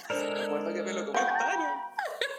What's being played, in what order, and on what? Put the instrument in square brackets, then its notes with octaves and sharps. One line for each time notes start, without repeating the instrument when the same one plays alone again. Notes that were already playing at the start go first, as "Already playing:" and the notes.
[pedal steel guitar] G#3 A4 A#4 [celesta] D4 C5 D5
[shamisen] B3 F#4 [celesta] F5 [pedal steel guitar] G5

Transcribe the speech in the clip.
Así, me acuerdo que me lo comentaron.